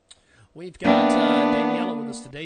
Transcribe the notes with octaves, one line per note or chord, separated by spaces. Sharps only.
A#3 B3 D4 E5 G5